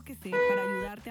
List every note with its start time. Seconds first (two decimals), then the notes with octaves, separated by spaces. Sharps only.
0.33 B4